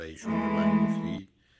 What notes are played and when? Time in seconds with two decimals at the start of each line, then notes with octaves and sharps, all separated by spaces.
0.25 E3 G#3 A3